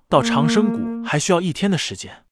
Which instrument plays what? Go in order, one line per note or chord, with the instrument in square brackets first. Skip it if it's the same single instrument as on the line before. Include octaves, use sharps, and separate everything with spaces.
[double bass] A#3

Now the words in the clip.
到长生谷还需要一天的时间。